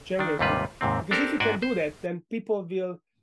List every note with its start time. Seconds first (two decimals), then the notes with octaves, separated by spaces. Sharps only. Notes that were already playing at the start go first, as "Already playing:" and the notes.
0.19 D#3 D4
0.39 D#2 G#2 C3 G3 F4 B4
0.81 D#2 G#2 C3 C4
1.11 C4 D4 G4 A4 A#4 C5
1.40 G#2 D4 F#4 D5 G5 G#5
1.62 C5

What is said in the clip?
generating. Because if you can do that, then people will